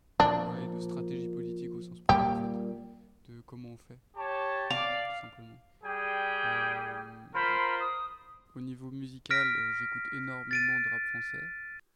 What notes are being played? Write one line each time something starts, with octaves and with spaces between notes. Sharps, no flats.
A#2 F3 D4
A#2 G3 A#3 G4
G4 C#5 A5
D5 F5
G3 G#4 G5
F4 A#4 C5 B5
D#6
F6 A#6 B6 D7
A6 D7 D#7